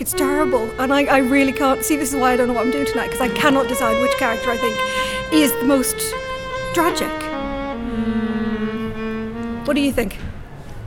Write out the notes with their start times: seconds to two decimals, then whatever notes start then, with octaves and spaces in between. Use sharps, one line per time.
0.12 F#4
0.52 A4
2.13 A4
2.53 A4
2.93 A#4
3.72 C#5
4.13 C5
5.33 A#4
5.73 A4
6.13 C5
6.53 C5
6.92 D#4
7.32 C#4
7.73 A#3
8.53 A3
8.93 A3
9.33 A#3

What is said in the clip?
It's terrible, and I, I really can't see. This is why I don't know what I'm doing tonight because I cannot decide which character I think is the most tragic. Hmm. What do you think?